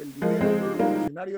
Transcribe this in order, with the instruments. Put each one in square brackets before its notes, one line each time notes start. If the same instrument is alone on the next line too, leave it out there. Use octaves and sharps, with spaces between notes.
[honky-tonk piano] F3 G#3 [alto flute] A#4
[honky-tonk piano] G#3 C4 [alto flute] G#4
[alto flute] G4
D4
[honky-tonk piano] G3 A#3 [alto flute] D#4